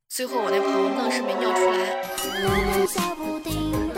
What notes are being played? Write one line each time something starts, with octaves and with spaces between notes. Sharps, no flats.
C#4 G4 D#5 E5 G5 C6
B3 C5 A5
F#4 C#5 E5 F#5 A#5 B5
G5
G3 F#4 G4 C6 C#7